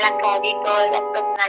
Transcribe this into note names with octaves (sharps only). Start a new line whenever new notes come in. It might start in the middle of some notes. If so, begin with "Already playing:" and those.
Already playing: G3 B3 D4 G#4
G#4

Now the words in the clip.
la calle y todas las personas